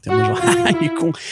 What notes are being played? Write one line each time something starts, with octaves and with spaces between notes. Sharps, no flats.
F#4
F4
E4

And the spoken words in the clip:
T'es en mode genre, il est con.